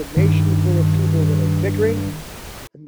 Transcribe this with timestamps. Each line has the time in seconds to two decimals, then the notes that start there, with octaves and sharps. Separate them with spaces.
0.17 G2 D#3